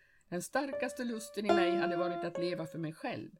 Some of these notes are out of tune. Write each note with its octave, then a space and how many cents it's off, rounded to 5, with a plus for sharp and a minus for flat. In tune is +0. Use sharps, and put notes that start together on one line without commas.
D5 -20
F4 -30
C#5 -25